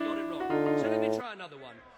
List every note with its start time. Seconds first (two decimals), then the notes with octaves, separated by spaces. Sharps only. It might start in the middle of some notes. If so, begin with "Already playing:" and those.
Already playing: D4 E4
0.40 F#4
0.50 D3 D#4 F4
0.66 D#4 F4
0.82 A2